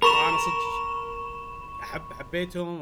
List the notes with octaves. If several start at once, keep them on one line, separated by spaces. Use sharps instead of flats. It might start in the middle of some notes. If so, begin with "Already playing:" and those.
A#4 B5 C#6 E7